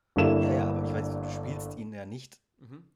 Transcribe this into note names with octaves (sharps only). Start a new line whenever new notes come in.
G1 G2 A#3 E4 A4 E7